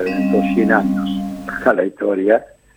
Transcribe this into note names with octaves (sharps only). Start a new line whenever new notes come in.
G3 C4 C#4 D#5 F5 C#6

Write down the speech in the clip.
adelantó 100 años a la historia